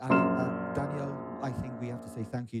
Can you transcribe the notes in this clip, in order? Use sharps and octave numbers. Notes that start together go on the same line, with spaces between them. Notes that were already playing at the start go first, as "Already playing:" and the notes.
A#1 F#2 C6 F6 E7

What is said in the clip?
I uh, Danielle, I think we have to say thank you.